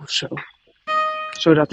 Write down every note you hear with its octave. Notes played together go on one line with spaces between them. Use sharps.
D#5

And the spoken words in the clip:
of zo. Zodat